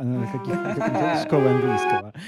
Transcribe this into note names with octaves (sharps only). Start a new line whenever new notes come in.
G3
F4
D#4
G4 G#4
F#4 G#5